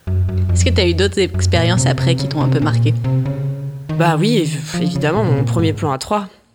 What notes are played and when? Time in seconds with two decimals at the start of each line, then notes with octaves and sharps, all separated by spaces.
0.07 F#2
0.29 F#2
0.49 F2
1.34 F#2
1.55 A#2
1.77 C3
1.98 C3
2.19 C#3
2.41 C3
2.62 A#2
3.04 C3
3.25 C#3
3.89 D#3
4.74 F3
4.95 C#3
5.17 A#2
5.27 C3
5.38 A#2
5.59 G#2